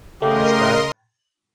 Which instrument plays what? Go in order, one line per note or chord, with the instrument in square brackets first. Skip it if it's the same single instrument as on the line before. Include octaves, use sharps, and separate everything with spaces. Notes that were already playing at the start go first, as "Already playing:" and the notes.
[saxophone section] C#3 [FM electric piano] A3 [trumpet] G4 [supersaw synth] A#4 D#5 C6